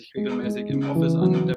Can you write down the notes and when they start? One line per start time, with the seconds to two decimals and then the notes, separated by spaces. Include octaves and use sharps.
0.17 G#3
0.43 G#3
0.69 C#3
0.95 E3
1.21 F#3